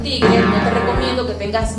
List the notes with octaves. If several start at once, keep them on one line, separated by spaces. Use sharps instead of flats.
A#2 D#3 F#3 G3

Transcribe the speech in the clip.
tigre, no te recomiendo que tengas